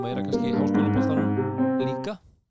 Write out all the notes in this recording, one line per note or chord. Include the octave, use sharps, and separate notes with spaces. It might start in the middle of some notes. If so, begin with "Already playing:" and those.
Already playing: G4
G2
A#3
G2
G#2
C4
G#2
C3
C4
C3